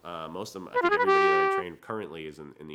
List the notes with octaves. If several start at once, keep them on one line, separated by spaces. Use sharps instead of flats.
B4
F4
G#4
B4
G4